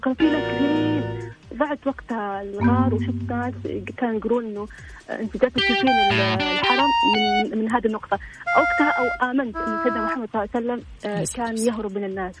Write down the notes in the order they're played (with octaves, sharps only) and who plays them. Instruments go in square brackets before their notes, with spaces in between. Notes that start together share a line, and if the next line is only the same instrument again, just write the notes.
[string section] A1 B3 [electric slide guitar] F4 F#4 [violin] A#4 [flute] D5
[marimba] G2 A#3 B3 G6
[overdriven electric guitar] G4
G5
A2
D4
G4
A#5
F#5
[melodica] F5
E4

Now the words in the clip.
كان في ناس كثيرين. طلعت وقتها الغار وشفت ناس كانوا يقولون إنه أنت جالسه تشوفين الحرم من من هذه النقطة. وقتها أو آمنت إن سيدنا محمد صلى الله عليه وسلم آه، كان يهرب من الناس